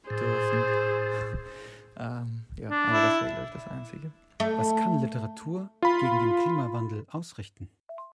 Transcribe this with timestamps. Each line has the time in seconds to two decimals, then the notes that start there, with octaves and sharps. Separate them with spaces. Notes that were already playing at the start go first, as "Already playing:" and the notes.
0.10 A2 G#4 C5
2.70 D4
2.91 E4
4.40 A3
5.82 F4 B5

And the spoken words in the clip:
dürfen. ähm, ja, aber das wäre, glaube ich, das Einzige. Was kann Literatur gegen den Klimawandel ausrichten?